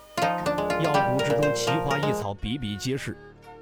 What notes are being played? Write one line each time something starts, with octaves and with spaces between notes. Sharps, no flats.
F3 D#4 F4
D4
G#3
F4
F4
G3 G4
A#4
A#2
C5
F3 A#4
A#4
G#3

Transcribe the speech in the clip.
药谷之中，奇花异草比比皆是，